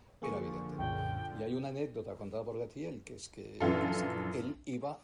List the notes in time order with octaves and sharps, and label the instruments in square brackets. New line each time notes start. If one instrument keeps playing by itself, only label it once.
[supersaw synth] D3 F3 [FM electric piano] A#3 G#4 C#6
[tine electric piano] C2 F#2 A#2 [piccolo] G5
[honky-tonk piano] A#1 F#2 E3 F4 A4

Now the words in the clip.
era evidente. ¿no? Y hay una anécdota contada por Gatiel, que es que, que, es que él iba